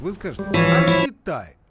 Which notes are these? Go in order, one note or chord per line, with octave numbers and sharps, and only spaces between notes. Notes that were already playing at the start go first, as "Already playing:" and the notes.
G3
E3 F3 C#5
E4